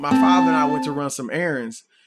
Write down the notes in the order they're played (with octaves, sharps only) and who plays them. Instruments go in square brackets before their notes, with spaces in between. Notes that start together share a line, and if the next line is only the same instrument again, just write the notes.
[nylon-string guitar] C4 [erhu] A5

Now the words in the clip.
My father and I went to run some errands.